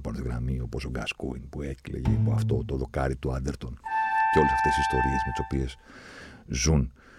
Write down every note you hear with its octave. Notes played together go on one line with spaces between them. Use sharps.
A2
G5 A5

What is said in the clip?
πάνω στη γραμμή, όπως ο Γκάσκοιν που έκλαιγε από αυτό το δοκάρι του Άντερτον και όλες αυτές οι ιστορίες με τις οποίες ζουν